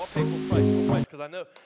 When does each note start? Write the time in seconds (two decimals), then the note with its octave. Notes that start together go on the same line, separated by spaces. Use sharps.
0.16 D#3 G#3 C4 F#4
0.52 G#2 G#3 C4 F#4
0.88 A#2 C#3